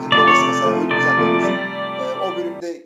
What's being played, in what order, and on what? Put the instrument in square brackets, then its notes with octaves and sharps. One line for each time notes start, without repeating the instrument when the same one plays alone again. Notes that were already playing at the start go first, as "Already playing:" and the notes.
Already playing: [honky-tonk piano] C3 F3 A3
[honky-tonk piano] F3 A3 [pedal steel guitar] D5
[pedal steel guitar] C#5
[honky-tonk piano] C3 [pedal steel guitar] D5
[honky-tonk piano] F3 A3
[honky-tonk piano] C3 [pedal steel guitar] D5
[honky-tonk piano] F3 A3
G3